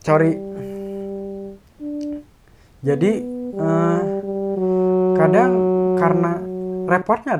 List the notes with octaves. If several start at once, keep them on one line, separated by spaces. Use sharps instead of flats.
G3
D4
B3
G3
G3
F#3
F#3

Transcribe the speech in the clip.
sorry. Jadi uh, kadang karena repotnya